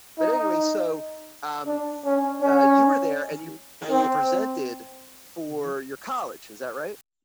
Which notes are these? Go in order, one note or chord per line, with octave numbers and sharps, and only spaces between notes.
D#4
D4
C#4
C#4
C4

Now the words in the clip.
but anyway so um, uh, you were there and you, and you presented for your college is that right